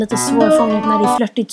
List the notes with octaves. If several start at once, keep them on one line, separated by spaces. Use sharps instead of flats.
B2
C#4
D#4
C#5
A3
D4
B3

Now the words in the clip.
lite svårfångat när det är flörtigt